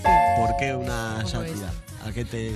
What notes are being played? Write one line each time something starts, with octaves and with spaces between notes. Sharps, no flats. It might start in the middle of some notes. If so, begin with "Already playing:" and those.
C#5 F5 A5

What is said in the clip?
Sí. ¿Por qué una sátira? ¿A qué te...?